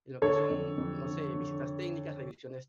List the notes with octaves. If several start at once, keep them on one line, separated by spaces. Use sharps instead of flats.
D3 A4 C#5
F2
F2
D3
D3